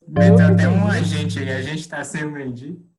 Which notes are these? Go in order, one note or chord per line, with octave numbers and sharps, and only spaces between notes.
G#2 F3 D5